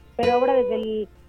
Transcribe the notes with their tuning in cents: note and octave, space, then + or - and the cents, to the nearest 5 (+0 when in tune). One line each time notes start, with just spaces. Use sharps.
B4 +5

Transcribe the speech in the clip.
pero ahora desde el,